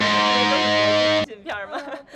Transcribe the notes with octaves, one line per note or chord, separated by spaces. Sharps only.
G#2